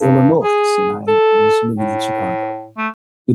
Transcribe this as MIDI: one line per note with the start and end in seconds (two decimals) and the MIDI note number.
0.01 0.31 43
0.43 0.93 68
1.08 1.67 69
1.78 2.69 45
2.77 2.88 57